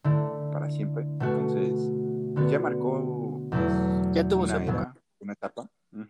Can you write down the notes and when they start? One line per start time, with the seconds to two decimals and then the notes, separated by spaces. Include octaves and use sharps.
0.04 D3 A3 E4
1.20 B2 A3 F#4
2.36 D3 B3 F#4
3.52 E2 B2 F#3 A3 E4
4.67 B2 F#3 B3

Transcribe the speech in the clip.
para siempre. Entonces, pues ya marcó pues Ya tuvo su una época. era, una etapa.